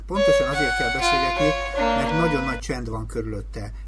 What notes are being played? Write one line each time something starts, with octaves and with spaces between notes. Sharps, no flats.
C#5
F#5
F4
C#5
A#3 D4
B4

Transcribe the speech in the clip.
Pontosan azért kell beszélgetni, mert nagyon nagy csend van körülötte